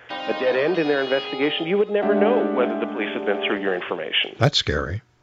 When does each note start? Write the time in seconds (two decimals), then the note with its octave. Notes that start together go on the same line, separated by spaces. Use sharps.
0.10 G3 C4 D#4 F5
0.75 G#4
2.02 G#3 A3 D4 G4 E5 F#5